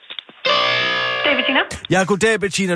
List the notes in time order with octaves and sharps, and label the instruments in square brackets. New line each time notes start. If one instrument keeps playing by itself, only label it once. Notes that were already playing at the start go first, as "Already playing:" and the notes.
[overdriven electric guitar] C5 D5